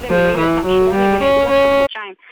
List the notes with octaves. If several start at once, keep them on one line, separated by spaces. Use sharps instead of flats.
F3
E3
F#3
G3
C#4
C#4